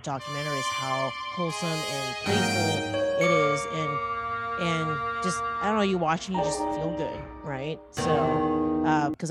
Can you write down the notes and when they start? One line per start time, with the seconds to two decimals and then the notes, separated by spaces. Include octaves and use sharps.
0.21 D5 C6 D6
1.49 G#4 D#5
2.26 G#2 F#3 A#3 G5
2.94 C#5
3.21 A#3 D6 C#7
6.34 D#4 G#4 D5 G5 A#5
7.97 E2 D#3